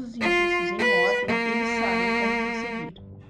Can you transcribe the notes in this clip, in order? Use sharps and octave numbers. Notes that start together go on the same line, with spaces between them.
F4
B4
A#3